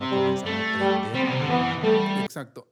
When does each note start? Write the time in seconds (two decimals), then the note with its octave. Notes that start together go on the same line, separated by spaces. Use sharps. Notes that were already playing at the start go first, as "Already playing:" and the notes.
Already playing: C3
0.11 G3
0.46 A3
0.80 G3
1.15 G3 C4
1.24 B2
1.32 C3
1.40 D3
1.49 E3 B3
1.83 G3 A3